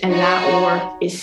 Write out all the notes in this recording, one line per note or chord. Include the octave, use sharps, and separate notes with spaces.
D#4 F#4 C#5